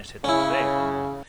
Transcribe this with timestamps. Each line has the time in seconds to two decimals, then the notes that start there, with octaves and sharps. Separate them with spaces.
0.24 C#3 C#4 E4